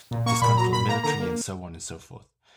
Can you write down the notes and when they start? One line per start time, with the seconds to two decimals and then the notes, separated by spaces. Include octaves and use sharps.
0.11 A#2
0.26 A#3 C#6
0.42 A#2 B5
0.57 F#3 A#5
0.72 A#2 B5
0.88 A#3 A#5
1.04 D3 A#5
1.20 A#3